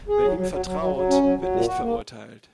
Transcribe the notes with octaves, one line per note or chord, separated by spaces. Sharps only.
G#4
F#3
F#3
F#3
F#3
F#3
F#3
C#4
F#3
F#3
A#2
F#4
A#3